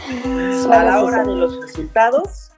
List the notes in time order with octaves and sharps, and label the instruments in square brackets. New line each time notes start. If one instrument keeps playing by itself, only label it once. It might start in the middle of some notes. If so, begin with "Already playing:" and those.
[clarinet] C4 [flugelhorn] B4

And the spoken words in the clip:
a la hora de los resultados,